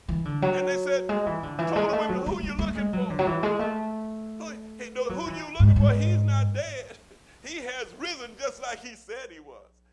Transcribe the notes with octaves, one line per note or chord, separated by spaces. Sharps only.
E3
D3
F#3
G#3
E3
D3
E3
G#3
A3
F#3
A3
A3
A3
G#3
F#3
D3
F#3
E3
G#3
A3
F#3
E3
G#2
G#2